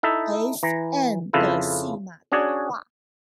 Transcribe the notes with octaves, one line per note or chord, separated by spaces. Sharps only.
D#4 E4 A4 E5
E3 A#5
F2 C#3 E4 F4 A4 B4
C#4 D4 F#4 G#4 C#5 D5